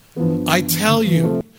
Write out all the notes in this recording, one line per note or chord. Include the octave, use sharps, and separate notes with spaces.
G2 E3 F3 B3
E3
D3
E3
C3 F3 A3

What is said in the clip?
I tell you